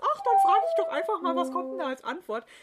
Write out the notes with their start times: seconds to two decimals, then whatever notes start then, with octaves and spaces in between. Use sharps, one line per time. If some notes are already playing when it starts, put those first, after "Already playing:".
0.20 G5
0.62 E5
1.23 C4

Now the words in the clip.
Ach, dann frage ich doch einfach mal, was kommt denn da als Antwort?